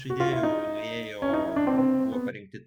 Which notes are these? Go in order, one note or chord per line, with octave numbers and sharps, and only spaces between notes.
F#4
F4
E4
D#4
C#4
E4
D#4
E4
D4
C4
C4
B3